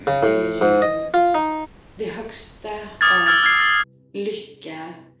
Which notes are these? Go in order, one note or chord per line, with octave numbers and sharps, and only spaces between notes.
C#3
A2
G#2
D#5
F4
D#4
D6 D#6 F6 G#6 A6
E6 F6 G#6 A6
F6 G#6 C7
A6